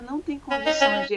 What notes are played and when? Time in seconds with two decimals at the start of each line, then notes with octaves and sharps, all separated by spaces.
0.51 C#4
0.66 D#4
0.81 C#4